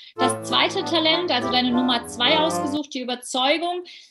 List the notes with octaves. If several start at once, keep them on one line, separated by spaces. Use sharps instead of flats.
A2 F4 A4
E3
E4 G4
A2
C4
A2 B3 D4
E3
D4 F4
A2
E2 E4 G4
B2
D4 F4
E2
G2
F3 A4
G4
G2
F4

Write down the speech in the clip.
das zweite Talent, also deine Nummer zwei ausgesucht, die Überzeugung.